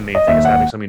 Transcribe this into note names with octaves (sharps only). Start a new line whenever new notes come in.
D#5
D#2 E5
F#5